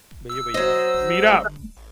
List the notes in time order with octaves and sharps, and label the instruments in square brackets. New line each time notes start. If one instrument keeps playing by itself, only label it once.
[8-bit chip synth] E6
[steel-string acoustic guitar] F#3 D#5 [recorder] C5